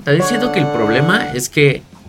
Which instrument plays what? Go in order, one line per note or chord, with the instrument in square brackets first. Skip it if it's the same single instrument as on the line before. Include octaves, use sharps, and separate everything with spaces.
[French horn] D3 [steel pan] C#5 [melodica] F#5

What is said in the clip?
También siento que el problema es que